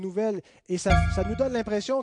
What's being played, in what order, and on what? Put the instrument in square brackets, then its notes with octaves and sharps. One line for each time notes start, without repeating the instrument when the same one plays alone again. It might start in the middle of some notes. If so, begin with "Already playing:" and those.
[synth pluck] G#1 E2 F5 D6 G#6 C#7